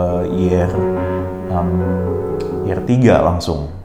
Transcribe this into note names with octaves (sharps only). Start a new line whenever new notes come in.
F#2 A4
F#2
F#2
F#3 A#4
F#2
F#2
F#3
F#3
B4
F#2 A#4
A4
F#2 G#4
A4
D#3 G#4
F#2 F#4